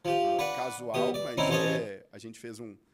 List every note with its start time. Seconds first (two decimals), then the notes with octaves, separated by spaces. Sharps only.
0.05 F3 G4
0.39 D4 B4 F#5
0.94 B2 G4 D#6
1.14 D5
1.37 C4 C#4 D#4 E4
1.49 A1 C#4 C5 C#5 D#5 A5